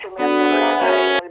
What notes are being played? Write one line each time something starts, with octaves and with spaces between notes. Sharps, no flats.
B3 D4 F#4 A4 D5
G#4 C5 E5 G#5
C#4 F#4 A#4 C#5 E5